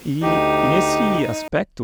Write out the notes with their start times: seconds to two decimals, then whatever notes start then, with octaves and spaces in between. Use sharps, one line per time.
0.23 D2 D#4 G4